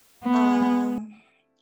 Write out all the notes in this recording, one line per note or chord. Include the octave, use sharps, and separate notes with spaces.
B3